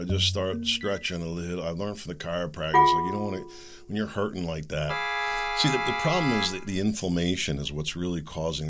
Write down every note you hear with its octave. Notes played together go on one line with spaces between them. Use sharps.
F#2
A#3
B6
F4 G#4 F#5 D6
G#4 F5 G#5 B5 D6 E6